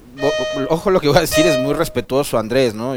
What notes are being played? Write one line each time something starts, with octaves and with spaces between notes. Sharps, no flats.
D#5
D#5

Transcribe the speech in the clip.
ojo lo que voy a decir, es muy respetuoso Andrés, ¿no?